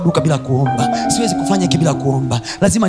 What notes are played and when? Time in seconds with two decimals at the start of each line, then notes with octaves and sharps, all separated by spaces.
0.09 D5
0.16 C3 D#5
0.46 C3
0.66 G5
0.75 A#3 F#5
0.92 F5
1.04 C#4 E5
1.34 C#4
1.64 C3
1.93 E4
2.22 E4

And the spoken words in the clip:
duka bila kuomba. Siwezi kufanya hiki bila kuomba. Lazima